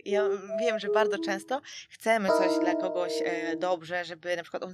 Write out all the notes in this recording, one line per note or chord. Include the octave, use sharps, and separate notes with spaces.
G4
E5
G#4
E4
D#4 E4 A#4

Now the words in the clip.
Ja wiem, że bardzo często chcemy coś dla kogoś e, dobrze, żeby na przykład on